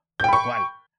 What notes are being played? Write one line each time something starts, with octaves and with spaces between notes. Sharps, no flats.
G5 B5 C#6 G6